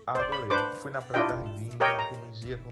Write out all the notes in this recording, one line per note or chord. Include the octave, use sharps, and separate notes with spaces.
C5 D5
B5
D4 B4 C5 D6
D4 E4 F4 G4 D#5 G5
G4 A#4 C#5 D#5 G5
A#5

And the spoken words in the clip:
a adorei. Fui na Praia da Rindinha, comi gia com